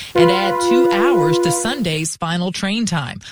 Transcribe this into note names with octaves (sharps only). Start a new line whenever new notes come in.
F4 B4